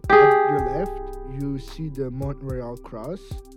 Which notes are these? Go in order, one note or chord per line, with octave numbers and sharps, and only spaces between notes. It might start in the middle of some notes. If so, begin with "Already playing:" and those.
G4 G#4